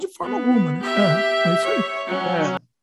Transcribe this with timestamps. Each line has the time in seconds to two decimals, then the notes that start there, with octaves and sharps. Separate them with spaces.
0.23 B3
0.81 G4 E5
1.64 C#5
2.07 F#3 C#4